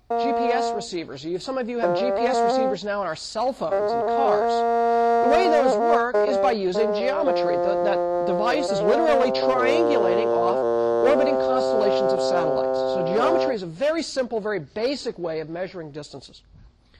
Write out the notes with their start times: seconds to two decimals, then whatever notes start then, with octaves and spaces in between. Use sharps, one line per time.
0.11 A#3
1.83 F3
1.99 G3
2.18 A#3
2.28 C4
2.34 A#3
2.52 C4
3.71 G3
3.80 G#3
3.89 A#3
4.02 G#3
4.07 A#3
4.25 G#3
4.41 A#3
5.44 A#3
5.62 C4
5.72 G#3
5.79 A#3
6.14 G#3
6.27 G#3
6.31 G3
6.75 G#3
7.01 G3
7.26 F3
8.51 D#3
8.56 F3
8.68 G3
8.82 G#3
8.94 A#3
9.08 A#3
9.24 C3
9.42 C3
9.55 C3
9.59 A#2
10.54 C3
10.62 A#2
11.15 C3
12.17 C3
13.17 D3
13.22 C3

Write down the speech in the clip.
GPS receivers. Some of you have GPS receivers now in our cell phones and cars. The way those work is by using geometry. The, that device is literally triangulating off orbiting constellations of satellites. So geometry is a very simple, very basic way of measuring distances.